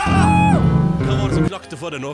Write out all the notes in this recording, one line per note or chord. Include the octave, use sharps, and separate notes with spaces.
F2 G#2 C3
C#2 A2 E3 F#3
G1 C3
B1 D#3 F3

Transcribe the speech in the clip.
Hva var det som knakte for deg nå?